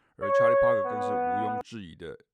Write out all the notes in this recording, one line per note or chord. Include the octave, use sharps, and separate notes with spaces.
C#5
B3